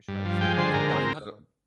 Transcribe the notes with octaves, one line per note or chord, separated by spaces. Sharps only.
G2
F3
G#3 G5
D3 C5
G#2 A#4
C4